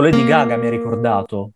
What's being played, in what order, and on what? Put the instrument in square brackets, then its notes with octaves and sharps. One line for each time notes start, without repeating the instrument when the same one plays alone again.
[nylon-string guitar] A#3